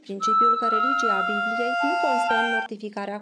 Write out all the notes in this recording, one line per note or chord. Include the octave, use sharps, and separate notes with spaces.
E6
F5
A5
G5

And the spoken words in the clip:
principiul că religia Bibliei nu constă în mortificarea